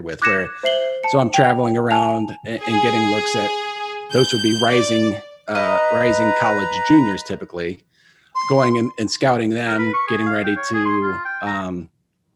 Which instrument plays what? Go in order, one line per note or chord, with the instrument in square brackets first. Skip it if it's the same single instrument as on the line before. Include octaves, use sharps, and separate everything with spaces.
[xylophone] D6 F#6 G#6 A#6 C#7 E7
C5 E5 C7 F#7 G7
A5 C#7
G5 F7
G#5 A5 F7
[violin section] G#4
G6
D5
[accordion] B4 A#5 [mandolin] D#5
[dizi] C6
[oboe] A#4
B4
C#6
G#4
F5
G5
C#5
G#4
C6
F4
G5
A#5